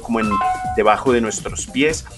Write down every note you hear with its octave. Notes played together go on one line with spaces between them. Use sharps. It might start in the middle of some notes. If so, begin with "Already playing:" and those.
E6
C6
F#5